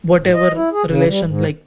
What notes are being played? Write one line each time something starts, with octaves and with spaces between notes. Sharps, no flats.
A2
D#5
E4
G#4
C#3
G3
G#2